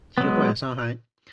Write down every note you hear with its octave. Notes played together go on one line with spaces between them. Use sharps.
F#3 G#3 B3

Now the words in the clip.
疾患伤寒，